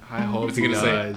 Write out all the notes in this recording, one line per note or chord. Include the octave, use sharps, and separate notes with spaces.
G#3
C4
E4
D#2
E5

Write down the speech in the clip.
I hope What's he he gonna say? does.